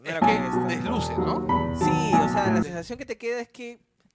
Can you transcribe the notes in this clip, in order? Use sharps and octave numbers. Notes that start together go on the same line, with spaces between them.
B1 G#5
B2 F#3
E1
D#2 D#3 F#3
E2 B5
D#3 F#3 A5
B1 G#5
G#5
A2 F#3